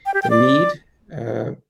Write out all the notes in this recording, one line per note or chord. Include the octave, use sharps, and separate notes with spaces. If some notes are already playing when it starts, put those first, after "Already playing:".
G5
G4
G5
D5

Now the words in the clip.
the need uh,